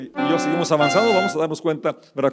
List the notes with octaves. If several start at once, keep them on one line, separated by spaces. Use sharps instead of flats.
F#3 C4 D4
A#2 C4 F5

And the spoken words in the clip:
y yo seguimos avanzando, vamos a darnos cuenta, ¿verdad?